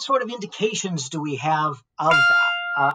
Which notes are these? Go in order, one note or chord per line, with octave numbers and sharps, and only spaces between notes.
F5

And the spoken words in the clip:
sort of indications do we have of that? Uh,